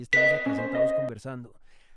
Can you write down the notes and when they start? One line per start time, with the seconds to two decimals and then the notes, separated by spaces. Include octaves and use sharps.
0.13 B4 D#5 B6
0.26 D#5
0.46 C#4
0.58 C5
0.75 D#5